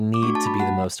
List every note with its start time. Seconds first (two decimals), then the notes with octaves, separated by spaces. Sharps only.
0.14 D6
0.22 A3 D4 F#4 C#6
0.35 A5
0.46 B5
0.60 F#5